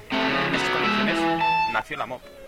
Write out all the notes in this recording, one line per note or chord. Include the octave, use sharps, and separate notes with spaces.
C3 A3
C#3 F3
F#3 B3
G#3 E5
E3
A5